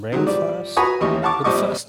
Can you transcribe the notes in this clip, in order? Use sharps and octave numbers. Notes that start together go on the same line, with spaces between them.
D#3 F#3 G#3
F3 G3 D5
F#4 B4 G#5 A#5 C#6 D#6
A1 D#2 G4 D#5 C#6
F5 F#5 A5 C#6 D6
A#1 G3 C4 D#5 C#6 D6